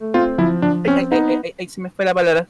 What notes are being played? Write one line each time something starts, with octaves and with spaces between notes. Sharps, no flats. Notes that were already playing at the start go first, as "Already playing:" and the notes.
Already playing: A3
C4 F4
F3 E4
F3 D4
C4 C#4
B3 D#4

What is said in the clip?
ay, ay, ay, se me fue la palabra.